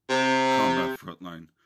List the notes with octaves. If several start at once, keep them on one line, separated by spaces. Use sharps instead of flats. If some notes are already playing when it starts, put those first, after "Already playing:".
C3